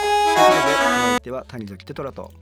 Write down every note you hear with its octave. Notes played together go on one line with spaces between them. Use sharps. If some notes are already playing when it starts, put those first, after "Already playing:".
Already playing: G#4
E4
D#4 F#4
C#4 E4
C#4 E4
B3